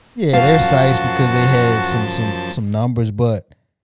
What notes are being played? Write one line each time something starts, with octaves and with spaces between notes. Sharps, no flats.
F#2 F3 F#4 F5 A5